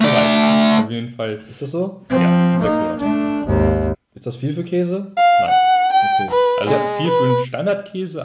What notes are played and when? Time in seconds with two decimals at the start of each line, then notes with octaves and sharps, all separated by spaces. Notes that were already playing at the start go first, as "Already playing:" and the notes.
0.01 A3 D5
2.10 F3 C4
2.60 A#3 D#4
2.99 A3 D4
3.45 G#1 D#2
5.17 F5
5.49 F#5
5.92 G5
6.31 B4
6.67 G#3
7.08 B4